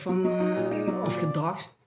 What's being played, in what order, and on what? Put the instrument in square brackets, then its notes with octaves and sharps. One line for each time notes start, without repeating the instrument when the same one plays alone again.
[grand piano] F#3
[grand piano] F#3 [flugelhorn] D#5
[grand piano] D#4
A#2
[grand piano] D#4 [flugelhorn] D5
[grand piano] F#3
A#2